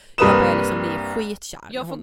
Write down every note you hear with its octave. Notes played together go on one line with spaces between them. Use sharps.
C2 G2 A#3 B4 D#6 E7